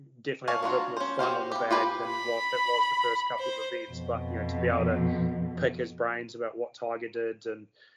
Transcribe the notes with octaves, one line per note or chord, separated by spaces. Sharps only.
C#5 D5 F5 G#5 A5
F#3 D4 F4 F#4
C#4 C5
F#4 G4 C5 F5
B3 G4
F4 G4 B4 G#5
B5
C5
F2 B2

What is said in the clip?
definitely have a bit more fun on the bag than what it was the first couple of events. But you know, to be able to pick his brains about what Tiger did and